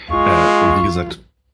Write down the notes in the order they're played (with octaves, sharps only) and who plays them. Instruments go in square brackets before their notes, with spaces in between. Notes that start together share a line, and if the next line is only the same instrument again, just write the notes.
[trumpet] G#3 [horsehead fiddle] F4 [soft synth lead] C#6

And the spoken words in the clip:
Äh, und wie gesagt,